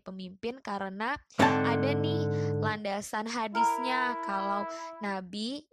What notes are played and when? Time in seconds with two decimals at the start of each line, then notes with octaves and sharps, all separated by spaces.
1.39 G#2 D3 C4 C#5 G5 A5
3.55 E4 A#4